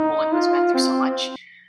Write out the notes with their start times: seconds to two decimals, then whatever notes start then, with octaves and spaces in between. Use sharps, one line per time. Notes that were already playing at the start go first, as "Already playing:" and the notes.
Already playing: D#4
0.33 F4
0.74 C4